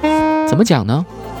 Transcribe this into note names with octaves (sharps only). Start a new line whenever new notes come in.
D#4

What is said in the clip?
怎么讲呢？